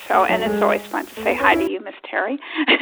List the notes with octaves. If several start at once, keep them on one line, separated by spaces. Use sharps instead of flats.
A3
F#3
A3
G#3
A3
B3
C#4
E4